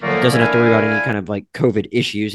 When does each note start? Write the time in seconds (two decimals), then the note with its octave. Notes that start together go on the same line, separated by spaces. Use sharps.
0.02 A#2 D3 F3 F#3 A3 A#3
0.32 D4 E4 A#4 E5 F5 G#5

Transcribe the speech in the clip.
doesn't have to worry about any kind of like COVID issues.